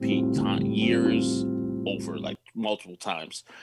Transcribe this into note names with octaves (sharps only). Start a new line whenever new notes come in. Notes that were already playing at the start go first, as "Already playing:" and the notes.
Already playing: A2 G3 C4
F4
A2
G3
C4
F4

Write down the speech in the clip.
MVP time, years over, like multiple times.